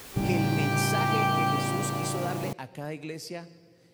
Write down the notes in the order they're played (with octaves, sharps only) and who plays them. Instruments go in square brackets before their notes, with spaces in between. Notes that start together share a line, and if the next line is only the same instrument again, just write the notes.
[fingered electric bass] A2 C#3 G3 [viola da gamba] G4